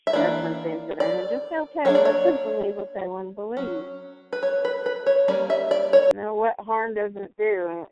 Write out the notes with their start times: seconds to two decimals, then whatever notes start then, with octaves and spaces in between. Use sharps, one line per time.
0.07 E5
0.13 E3 A#3 D4 D5
1.00 D5
1.85 F#3 A#3 D4 C#5
1.95 D5
2.05 C#5
3.57 F#3 C#4
4.33 B4
4.43 C#5
4.65 B4
4.86 B4
5.06 C#5
5.28 G3 A#3 C#4 D5
5.50 E5
5.71 D5
5.93 C#5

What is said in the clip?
that's when things go down. And just say okay let them believe what they want to believe. You know, what harm does it do?